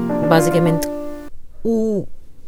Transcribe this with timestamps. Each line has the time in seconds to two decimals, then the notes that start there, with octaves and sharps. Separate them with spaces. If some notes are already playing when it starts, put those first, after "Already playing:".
Already playing: C3 F3 A#3 F4
0.09 D4
0.23 D4
0.38 F4
0.51 F4
0.65 D4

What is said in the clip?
basicamente o,